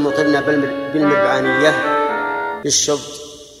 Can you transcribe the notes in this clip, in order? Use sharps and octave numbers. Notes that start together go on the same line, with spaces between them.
E2 A#2 C#5
C#4 C#5
G3
C4 E4 F#4 G4
D4 A4
E2 A3 D4 F5 A#5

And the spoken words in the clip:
مطرنا بالمربعانية بالشبط